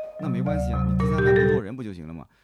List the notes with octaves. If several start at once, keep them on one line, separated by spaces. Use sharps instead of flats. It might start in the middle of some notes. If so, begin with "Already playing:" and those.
Already playing: D#5
C3 F#3
D2 D5
C3 F#3
A#2 A#4
G4
G3
A4